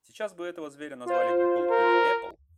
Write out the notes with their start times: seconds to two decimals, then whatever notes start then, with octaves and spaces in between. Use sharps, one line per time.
1.06 F4 C5
1.71 A#4